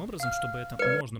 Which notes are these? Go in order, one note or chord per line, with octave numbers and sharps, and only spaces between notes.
F5 F6
B4 D5 F6 C#7